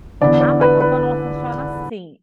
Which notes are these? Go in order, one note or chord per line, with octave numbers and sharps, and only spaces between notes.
E2 D3 B3 E4 D5
D5
B4
B4